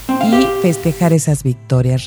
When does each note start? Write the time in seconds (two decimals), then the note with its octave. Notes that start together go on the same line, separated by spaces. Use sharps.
0.09 C4
0.21 F5
0.33 G4